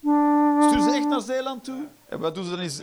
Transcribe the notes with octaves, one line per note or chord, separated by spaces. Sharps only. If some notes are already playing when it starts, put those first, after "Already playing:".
D4